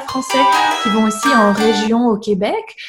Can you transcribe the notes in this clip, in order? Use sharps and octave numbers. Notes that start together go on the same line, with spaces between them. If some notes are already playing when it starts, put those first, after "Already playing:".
C6
G4 B5
D#4 E4 F#4 G#5
E5
A#3 G6
D4 F#5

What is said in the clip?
français, qui vont aussi en région au Québec.